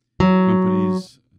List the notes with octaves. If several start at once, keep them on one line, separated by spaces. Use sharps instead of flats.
F#3